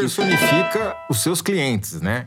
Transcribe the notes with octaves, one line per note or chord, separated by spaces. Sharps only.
G5
B5
E5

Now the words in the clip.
personifica os seus clientes, né?